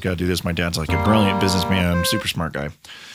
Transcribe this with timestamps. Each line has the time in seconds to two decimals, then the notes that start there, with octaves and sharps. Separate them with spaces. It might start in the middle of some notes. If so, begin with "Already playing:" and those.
0.89 F2 G3 A#3 C7
1.05 D6
1.93 C5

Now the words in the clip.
Got to do this. My dad's like a brilliant businessman, super smart guy.